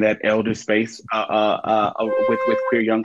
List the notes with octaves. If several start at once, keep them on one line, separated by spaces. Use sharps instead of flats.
C5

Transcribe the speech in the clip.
that elder space uh, uh, uh, with with queer young